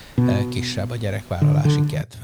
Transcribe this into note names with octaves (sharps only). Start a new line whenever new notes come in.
B2
D3
D3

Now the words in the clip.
eh, kisebb a gyerekvállalási kedv.